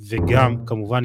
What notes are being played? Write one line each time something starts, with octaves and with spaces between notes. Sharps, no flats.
F2
E2
G#2
A#2